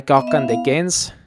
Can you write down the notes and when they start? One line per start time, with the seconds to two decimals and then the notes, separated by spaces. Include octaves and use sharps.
0.17 B3 D#5
0.27 E5
0.38 E4 F5
0.49 F5